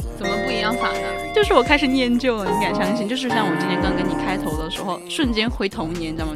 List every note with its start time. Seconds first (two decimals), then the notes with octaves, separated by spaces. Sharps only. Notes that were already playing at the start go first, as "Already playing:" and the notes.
0.23 F3 G3 F5 A#6 C7
0.81 C#6
2.46 F2 D#3 G#4 A#4 A#5
2.69 G#3 C#4
3.30 D3 F3 C4 D#4 G5 A#5 A6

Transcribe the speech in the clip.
怎么不一样法呢？就是我开始念旧了，你敢相信？就是像我今天刚跟你开头的时候，瞬间回童年，你知道吗？